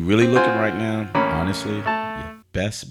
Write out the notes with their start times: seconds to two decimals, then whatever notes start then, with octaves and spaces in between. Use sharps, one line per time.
0.21 C4
0.36 C4 F4 F#4 C5 G#5 C6
1.15 A1 A#3 C#4 B5
1.86 A3 A5